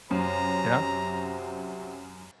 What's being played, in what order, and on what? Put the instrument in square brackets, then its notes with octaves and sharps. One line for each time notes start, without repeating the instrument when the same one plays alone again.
[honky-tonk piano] F#2 [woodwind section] C3 F#3 [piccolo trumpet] A#5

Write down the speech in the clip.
Ja?